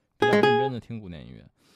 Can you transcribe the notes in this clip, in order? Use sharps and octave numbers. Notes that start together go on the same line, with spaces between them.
G#4
G#3
G#4